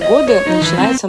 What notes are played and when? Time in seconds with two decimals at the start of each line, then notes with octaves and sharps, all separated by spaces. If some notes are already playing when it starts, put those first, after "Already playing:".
0.02 D#5
0.28 C#5
0.47 D#4
0.62 E3
0.78 C4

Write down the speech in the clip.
годы начинается,